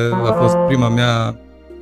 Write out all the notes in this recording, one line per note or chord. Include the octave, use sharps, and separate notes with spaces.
F#3
A#2
A3
F3